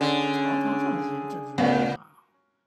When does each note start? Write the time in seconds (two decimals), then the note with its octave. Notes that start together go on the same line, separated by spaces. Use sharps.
0.01 D3 C#4 G#4
1.58 D2 A#2 C#3 B3 F5